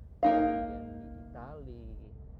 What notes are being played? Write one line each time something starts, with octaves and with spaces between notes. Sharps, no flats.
A#3 D#4 F5